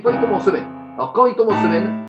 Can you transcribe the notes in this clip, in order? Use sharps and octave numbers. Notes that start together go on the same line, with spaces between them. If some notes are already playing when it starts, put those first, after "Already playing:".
F2 C#3 E3 G3
A2 D#4 G4 A5 A#5 F#6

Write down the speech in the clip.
fois, il tombe en semaine. Alors quand il tombe en semaine,